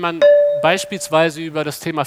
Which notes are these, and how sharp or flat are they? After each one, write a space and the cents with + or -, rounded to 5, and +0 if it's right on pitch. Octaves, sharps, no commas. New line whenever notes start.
D5 -15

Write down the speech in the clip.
man beispielsweise über das Thema